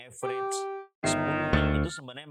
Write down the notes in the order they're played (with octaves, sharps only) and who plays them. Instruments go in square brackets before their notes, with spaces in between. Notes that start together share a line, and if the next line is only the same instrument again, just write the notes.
[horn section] G4
[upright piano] G1 E5 C7 [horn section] D#3
[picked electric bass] D2 [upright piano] F6 A6 C#7